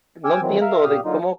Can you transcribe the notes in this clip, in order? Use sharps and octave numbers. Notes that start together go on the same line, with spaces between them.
G5 G#5 D6 E6 F6
D#3 E3 F#3 C4
A#4 E5 F5
A#2 G4 F5 D#6 F6
D3 F#3 A#3 D#4 F4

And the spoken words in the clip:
no entiendo de cómo